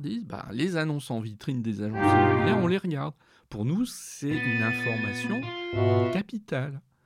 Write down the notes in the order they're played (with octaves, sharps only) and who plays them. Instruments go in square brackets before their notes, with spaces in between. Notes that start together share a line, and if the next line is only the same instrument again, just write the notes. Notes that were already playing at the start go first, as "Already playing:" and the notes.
[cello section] G2 B2 D#4 F4 G4
[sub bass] A#2 [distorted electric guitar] B3 [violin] A6 D#7
[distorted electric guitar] F4
[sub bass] G#2 [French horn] B2 [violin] F#4 E5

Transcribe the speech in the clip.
disent bah, les annonces en vitrine des agences immobilières, on les regarde. Pour nous, c'est une information capitale.